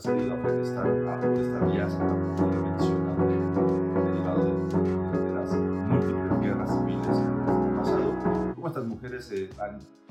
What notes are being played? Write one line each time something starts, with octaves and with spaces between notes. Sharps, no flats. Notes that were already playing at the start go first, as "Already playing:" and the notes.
B2 B3 G#4 B4
B2 B3 G#4 B4
B2 B3 G#4 B4
B2 B3 G#4 B4
F#2 E3 C#4 F#4
F#2 E3 C#4 F#4
F#2 E3 C#4 F#4
F#2 E3 C#4 F#4
F#2 E3 C#4 F#4 B4
F#2 E3 C#4 F#4 B4
F#2 E3 C#4 F#4 B4
F#2 E3 C#4 F#4 B4
F#2 F#3 C#4 G#4
F#2 F#3 C#4 G#4
F#2 F#3 C#4 G#4
F#2 F#3 C#4 G#4
B1 B2 G#3 C#4
B1 B2 G#3 C#4
B1 B2 G#3 C#4
B1 B2 G#3 C#4
B1 B2 F#3 E4 G#4
B1 B2 F#3 E4 G#4